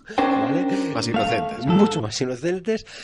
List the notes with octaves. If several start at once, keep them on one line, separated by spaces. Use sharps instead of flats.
C#4 D4 A#4 C5 G5
A3 F5
G#2 A4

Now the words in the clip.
¿vale? Más inocentes. Mucho más inocentes.